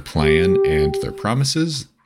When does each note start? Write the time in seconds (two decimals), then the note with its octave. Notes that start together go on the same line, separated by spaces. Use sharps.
0.21 G4